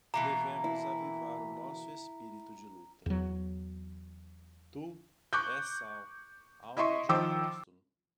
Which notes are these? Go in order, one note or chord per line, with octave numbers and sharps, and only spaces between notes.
B2 E3 A#3 A#5
E4
E2 F#3
C#6 D6 F#6 G6
E4 D#5 E5 C6 C#6
D#3 F3 C5 D6 E6